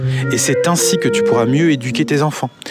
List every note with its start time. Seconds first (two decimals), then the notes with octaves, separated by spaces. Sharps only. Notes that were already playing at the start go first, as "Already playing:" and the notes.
Already playing: C3
0.21 C#4 A#4
0.43 C5
0.50 B4
0.64 F3
0.78 A#4
1.07 G#3
1.48 C#4
1.91 A#3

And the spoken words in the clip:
Et c'est ainsi que tu pourras mieux éduquer tes enfants.